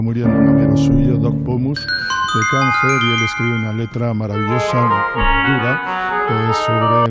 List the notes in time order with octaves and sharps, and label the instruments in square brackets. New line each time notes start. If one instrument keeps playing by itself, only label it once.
[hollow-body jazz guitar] D2 A2 A#3 C#4 D5
[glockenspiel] G6
F#6
C6
D#6
C7
G#5
F6
D7
G7
C7
[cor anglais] A4
G#3
F3
A#4
C#4
F#4
B3
F#3
G#4
A4
D#4
D5